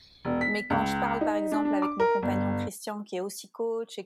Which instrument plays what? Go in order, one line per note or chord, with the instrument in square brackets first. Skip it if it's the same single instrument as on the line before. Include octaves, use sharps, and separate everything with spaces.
[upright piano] E1
B6
C#2
D#4
D4
D4
D6
A#4
G1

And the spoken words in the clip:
Mais quand je parle par exemple avec mon compagnon Christian qui est aussi coach et